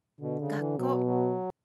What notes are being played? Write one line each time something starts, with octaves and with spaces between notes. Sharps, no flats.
B2 D3
C#3
E3
B2 F#3
F#3